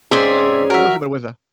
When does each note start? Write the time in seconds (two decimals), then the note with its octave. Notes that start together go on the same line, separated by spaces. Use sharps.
0.11 G#2 C4 C#4 G#4 D5 E5
0.70 F#4 A#4 E5